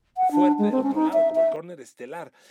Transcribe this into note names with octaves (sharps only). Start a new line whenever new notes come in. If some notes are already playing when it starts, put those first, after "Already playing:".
F#5
D4
G#3
C4
C#4
D#4
E5
E5